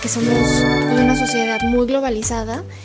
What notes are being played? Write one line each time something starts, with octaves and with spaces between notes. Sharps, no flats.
B2 D3 A6 C#7
G5